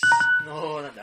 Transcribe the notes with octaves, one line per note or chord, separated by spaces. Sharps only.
F#6
A#5
F#6